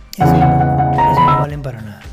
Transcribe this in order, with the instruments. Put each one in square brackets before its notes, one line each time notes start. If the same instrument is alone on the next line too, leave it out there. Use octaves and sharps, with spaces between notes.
[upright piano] E2 C#3 E3 F#5
F#5
F#5
F#5
A#5
B5
E6